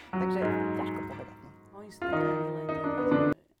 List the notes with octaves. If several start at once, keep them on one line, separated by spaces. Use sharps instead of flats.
F#3
G#2 G#3
F4
D#3 D#4
D#4
D4
B3
D3 D4